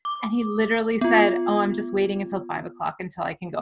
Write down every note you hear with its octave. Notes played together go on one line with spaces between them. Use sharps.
D6
B3 F4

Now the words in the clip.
And he literally said, oh, I'm just waiting until five o'clock until I can go